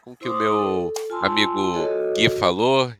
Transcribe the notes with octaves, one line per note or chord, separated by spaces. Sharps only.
E4 C5 C6 D6 D#6
A4
F4 G#5 A5 C6 E6
F#4 G#4 A4 C#5 D#5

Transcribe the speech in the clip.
com o que o meu amigo Gui falou